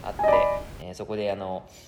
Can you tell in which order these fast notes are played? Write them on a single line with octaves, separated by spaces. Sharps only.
G#5 D#5 D5 B5